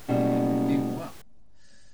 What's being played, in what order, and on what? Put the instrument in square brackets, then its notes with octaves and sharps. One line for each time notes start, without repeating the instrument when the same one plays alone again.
[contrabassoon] F#1 [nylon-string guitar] B2 G3